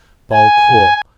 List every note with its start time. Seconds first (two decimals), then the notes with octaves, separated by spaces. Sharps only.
0.32 G#5